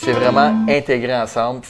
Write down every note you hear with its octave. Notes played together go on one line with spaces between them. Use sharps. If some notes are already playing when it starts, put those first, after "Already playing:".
E4
C4
A3